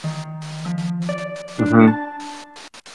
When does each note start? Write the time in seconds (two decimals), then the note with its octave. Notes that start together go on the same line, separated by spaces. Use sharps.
0.04 D#3
0.66 F3
1.09 D5
1.59 D4
1.88 A5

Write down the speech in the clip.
Mm-hmm.